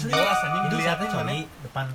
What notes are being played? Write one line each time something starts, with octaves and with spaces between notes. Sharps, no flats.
D#5 F#5 D6 D#6 F#6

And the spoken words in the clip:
jelas anjing dilihatnya siapa mana? coli depan